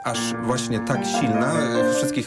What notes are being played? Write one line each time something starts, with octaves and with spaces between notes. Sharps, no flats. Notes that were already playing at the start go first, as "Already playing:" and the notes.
Already playing: G5
A#2
A#2
A#2
A#2
G3 G5
A#2 F5
A#2 D#5
A#2 D5
D4 C5
D4